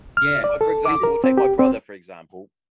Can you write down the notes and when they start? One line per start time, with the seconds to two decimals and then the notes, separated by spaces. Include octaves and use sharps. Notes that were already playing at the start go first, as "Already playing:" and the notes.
0.17 F6
0.44 D5
0.61 A4
0.85 D6
1.03 A#4
1.24 C4
1.38 G4
1.59 C4